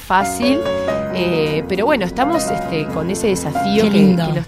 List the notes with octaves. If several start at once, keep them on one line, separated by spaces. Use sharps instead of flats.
F#2 F5
A3 C#5
F#2 C#5
C#2 D#5
F#3
A#3
F2
F#3
F2
C#2 F5
D#5
F#3 F5
C#2
F2
A3
F2
C#2 F5
F3
C#2